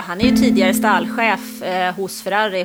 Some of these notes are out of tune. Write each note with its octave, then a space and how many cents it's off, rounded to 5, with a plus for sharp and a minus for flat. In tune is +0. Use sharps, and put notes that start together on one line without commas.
A3 +0 C4 -30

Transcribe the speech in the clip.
Han är ju tidigare stallchef eh, hos Ferrari.